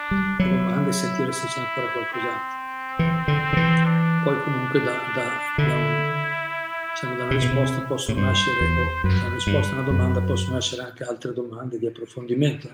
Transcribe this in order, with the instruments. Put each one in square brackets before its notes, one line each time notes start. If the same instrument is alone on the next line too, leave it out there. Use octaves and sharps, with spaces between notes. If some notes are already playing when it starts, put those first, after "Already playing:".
Already playing: [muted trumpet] D4
[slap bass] G3
[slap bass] F#3 [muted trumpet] E4
[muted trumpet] E4
C4
[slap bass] E3
D3
D3
E3
[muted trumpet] D4
[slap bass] D3 [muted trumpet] E4
[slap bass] C3
B2
C3
A2
[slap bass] G2 [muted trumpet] C5
[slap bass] E2
[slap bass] F#2 [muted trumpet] B4
[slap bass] G2
F#2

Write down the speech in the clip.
le domande e sentire se c'è ancora qualcos'altro. Poi comunque da, da, da, un, diciamo, da una risposta possono nascere, o da una risposta a una domanda possono nascere anche altre domande di approfondimento.